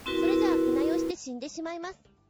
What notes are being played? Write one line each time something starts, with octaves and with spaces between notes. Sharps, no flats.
C4 E4 F#4 A#4 B4